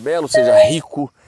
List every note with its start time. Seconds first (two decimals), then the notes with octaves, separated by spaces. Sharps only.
0.34 D#5